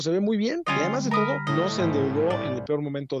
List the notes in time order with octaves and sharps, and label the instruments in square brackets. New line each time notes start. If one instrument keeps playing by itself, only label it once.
[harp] D3 G3 D4 [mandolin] C#4 F4 D#5
[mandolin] A#4 D#6 [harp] A#5 B5 F6
[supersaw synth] A2 [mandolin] D#5
[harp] C2 G#2
[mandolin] D5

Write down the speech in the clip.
se ve muy bien y además de todo no se endeudó en el peor momento